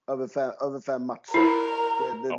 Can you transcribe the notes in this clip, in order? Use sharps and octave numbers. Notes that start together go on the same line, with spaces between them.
E4 A#4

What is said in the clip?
över, fem, över fem matcher. Det, det, ja.